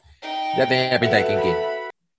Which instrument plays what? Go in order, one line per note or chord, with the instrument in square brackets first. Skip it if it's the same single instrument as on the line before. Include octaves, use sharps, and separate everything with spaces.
[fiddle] D#4 G5
[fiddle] B3 [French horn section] F#4 A4 [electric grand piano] E5 F#5
[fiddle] B5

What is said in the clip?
Ya tenía pinta de Kinky.